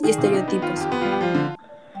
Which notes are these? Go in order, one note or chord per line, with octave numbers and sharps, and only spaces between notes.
D#3 G#4
C3
F4
D4 D#4
B3
D#3 F4
F2 G4
B3
G3 F4
G4
F3 F4
D3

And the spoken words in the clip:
y estereotipos.